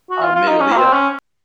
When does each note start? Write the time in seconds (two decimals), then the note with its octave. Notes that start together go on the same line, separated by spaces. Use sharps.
0.10 F#4
0.23 F4
0.35 F4
0.48 D#4
0.60 C#4
0.72 A#3
0.77 C4
0.93 C#4